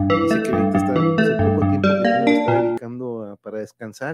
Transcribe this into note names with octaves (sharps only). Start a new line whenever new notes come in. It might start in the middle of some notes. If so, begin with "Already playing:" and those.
Already playing: G2
E3
A3
G2
G2
E3
A3
G2
G2
G3
A#3
D4
A#2